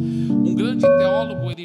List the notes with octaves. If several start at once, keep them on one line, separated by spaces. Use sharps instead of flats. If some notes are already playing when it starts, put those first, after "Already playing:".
Already playing: F#2 C#3 E3 A#3 E4
B2 G3 A#3 D4
F#2 E3 B3 C#5
B2